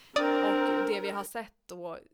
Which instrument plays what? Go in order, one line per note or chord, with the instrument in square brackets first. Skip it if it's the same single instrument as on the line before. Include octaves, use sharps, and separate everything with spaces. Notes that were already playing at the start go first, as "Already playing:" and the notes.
[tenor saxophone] C4 [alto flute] D4 [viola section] A#4 [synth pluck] D5 D#6